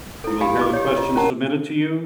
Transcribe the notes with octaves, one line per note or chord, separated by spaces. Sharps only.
E4 A4
G4 F5 G#5 B5
D#5 G#5 D6
G4 C#5
F4 D#5
C#4 F4 A#4 F#5 A5 A#5